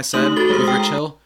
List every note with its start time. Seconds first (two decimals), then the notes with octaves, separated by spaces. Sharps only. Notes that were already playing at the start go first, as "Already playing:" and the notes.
0.14 A3 D#4 G4 D#6 F#7
0.36 F#4 A4 A6 G7
0.50 G#3 G4 G#4 C5 D#6
0.68 G5
0.80 A#5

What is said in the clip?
said with Rich Hill.